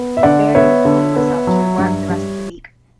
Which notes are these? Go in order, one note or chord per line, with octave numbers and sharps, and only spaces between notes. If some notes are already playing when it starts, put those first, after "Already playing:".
Already playing: B3
E5
D3 D5 F#5
B3 C#5 E5
D3
B3
F#3
G2
G3